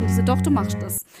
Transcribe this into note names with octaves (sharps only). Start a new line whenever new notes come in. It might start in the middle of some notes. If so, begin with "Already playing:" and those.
Already playing: F#2
G#2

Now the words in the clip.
Und diese, doch, du machst das.